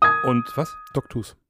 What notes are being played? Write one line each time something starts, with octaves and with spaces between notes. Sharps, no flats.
D#6 G#6